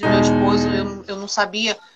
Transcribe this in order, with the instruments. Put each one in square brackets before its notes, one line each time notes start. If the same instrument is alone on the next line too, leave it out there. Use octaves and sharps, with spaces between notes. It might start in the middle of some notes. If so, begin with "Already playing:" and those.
[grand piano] E2 B2 G#3 D#4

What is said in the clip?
e meu esposo. Eu, eu não sabia